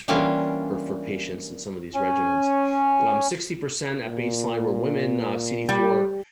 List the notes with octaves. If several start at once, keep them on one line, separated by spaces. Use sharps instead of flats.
E3 G3 A#3 C#4 D4 F4
C#4 G#5
A#2
G3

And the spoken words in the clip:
for for, for patients in some of these regimens. Um, 60% at baseline were women. Uh, CD4